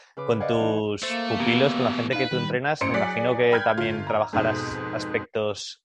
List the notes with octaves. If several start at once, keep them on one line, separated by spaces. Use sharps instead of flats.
C#3 B4 D6
C5 D5 D#5 F5 F#5 G#5
E3 D#4
A3 A#3 C5
B2 E3 B3 G4 A#5
D4 D#4 B4 F5
D#3 G3
A1 F#2 C5 C6 C#7 D7
F#3 G#4 D5 F#6 B6
G5 B5 F6 G6 G#6
G1 F4
A#5
F2 G#2 B2